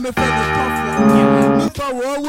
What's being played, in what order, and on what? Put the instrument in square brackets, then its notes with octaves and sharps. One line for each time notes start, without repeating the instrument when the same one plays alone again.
[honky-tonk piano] D#2 [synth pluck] E6 A#6 D7
[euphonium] C#3 [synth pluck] G#3 A3 D#6